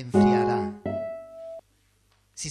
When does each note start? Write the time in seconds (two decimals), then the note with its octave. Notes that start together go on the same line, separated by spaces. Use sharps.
0.14 G#3 F#4 C#5
0.86 E5